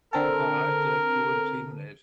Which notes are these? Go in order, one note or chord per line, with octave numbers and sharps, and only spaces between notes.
D3 C4 A4 A#4